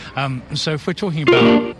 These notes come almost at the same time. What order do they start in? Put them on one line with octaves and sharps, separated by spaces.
F4 A#4 G4 A#3 D4